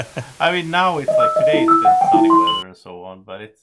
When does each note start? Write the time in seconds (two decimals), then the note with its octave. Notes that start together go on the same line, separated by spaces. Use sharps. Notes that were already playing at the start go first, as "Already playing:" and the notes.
1.08 D#5
1.20 E6
1.36 D#5
1.53 E4
1.68 E6
1.85 F#5
2.01 G5
2.14 E4
2.30 C6
2.47 F#7